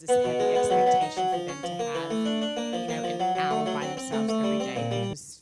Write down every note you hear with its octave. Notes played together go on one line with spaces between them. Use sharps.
B3
B2
G#3
B3
F#3
F#3
D#4
F#3
F3
C#4
F3
A#3
E3
A3
D4
D4
A#3
F3
A#3
F3
F#3
F#3
A3
F#3
C4
C4
A3
A3
G3
C4
A#2
G3